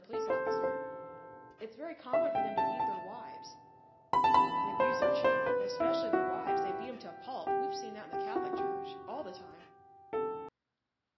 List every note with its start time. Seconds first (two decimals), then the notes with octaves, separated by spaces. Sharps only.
0.13 A4
0.30 C5
0.47 A4
0.63 C5
2.13 E5
2.35 G5
2.57 A5
2.80 A5
4.13 B5
4.24 A5
4.34 B5
4.80 C5
5.02 D5
5.24 C5
5.46 B4
5.80 E4
6.13 F#4
6.47 G4
7.47 G4
8.13 G4
8.36 F#4
8.53 F#4
8.58 G4
10.13 A4